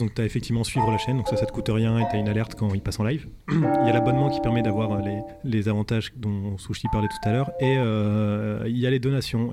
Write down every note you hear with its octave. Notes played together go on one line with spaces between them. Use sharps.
A4 E5 A5 A#5
D4 C5 G#5
C#4 C#5 E5 F5 A#5
D4 E4 B4 D5 G5
A5
G6
F5
C5
A5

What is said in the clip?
Donc, tu as effectivement suivre la chaîne, donc ça, ça te coûte rien et tu as une alerte quand il passe en live. il y a l'abonnement qui permet d'avoir les, les avantages dont Sushi parlait tout à l'heure. Et il y a les donations.